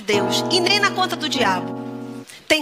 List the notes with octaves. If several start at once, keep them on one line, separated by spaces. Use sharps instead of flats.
B2 A#3 E4 G#4
B2 A#3 C#4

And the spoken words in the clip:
Deus e nem na conta do diabo. Tem